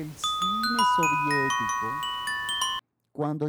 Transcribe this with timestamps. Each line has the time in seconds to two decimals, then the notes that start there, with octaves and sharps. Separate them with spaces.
0.24 D#6
0.42 D#6
0.63 F#6
0.79 B5
1.03 D#7
1.31 A#6
1.50 C#6
1.69 C#6
2.03 F#7
2.27 A6
2.49 G7
2.62 C6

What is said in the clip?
el cine soviético, cuando